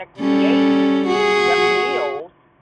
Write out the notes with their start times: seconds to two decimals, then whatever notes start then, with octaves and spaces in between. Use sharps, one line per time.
0.19 G3 C#4 A4
1.07 F#4 G#4